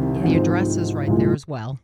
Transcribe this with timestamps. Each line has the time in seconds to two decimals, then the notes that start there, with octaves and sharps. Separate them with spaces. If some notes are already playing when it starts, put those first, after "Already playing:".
Already playing: C2 C3 D#3
0.24 G#2 F3 G#3 C4 D#4
1.07 C2 A#2 F3 G#3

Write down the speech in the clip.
Yeah. the address is right there as well.